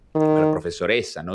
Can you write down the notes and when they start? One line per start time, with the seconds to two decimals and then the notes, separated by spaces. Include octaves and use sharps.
0.15 D#3